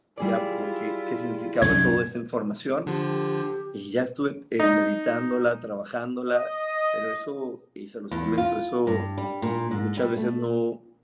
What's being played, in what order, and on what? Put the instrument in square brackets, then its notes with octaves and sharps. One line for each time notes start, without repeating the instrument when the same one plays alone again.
[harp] G3 G#4 D5 [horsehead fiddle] E4 F4
[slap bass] C2 F#2 D#3 [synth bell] G#6
[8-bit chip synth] D3 F3 [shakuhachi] G4
[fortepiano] D#4
[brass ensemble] D#5
[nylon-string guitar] E2
F4
G2
G3
A#2
G#2
G3
A3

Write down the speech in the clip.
ya, porque qué significaba toda esa información. Y ya estuve eh, meditándola, trabajándola, pero eso, y se los comento, eso muchas veces no,